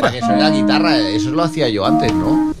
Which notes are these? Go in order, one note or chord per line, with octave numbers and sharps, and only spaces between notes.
A#3
G#3 D#4
A#3 D#4
D#4
C#4 D#4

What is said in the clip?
Para que suene la guitarra, eso lo hacía yo antes, ¿no?